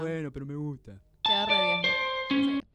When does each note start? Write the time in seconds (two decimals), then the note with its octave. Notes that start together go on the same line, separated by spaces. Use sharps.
1.26 A5
1.50 D5
1.84 C5
2.31 C#4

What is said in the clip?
Bueno, pero me gusta. Queda re viejo. Sí. Sí,